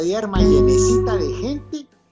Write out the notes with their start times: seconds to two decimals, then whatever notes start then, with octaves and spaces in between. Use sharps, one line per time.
0.35 G1 G#3 F#4